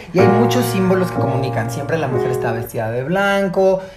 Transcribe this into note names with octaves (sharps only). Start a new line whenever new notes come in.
A#2 A#3 F#4
A#2 A#3 C#4
G#3 F#4